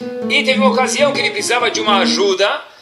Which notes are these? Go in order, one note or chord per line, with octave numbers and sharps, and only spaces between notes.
B3
A3
G#3
A#4
A#3
C#3
G#4
F4
E5
E4
A#3
D#4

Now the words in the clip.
e teve uma ocasião que ele precisava de uma ajuda,